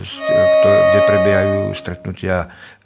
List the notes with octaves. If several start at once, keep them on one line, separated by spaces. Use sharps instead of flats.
C#4 D#5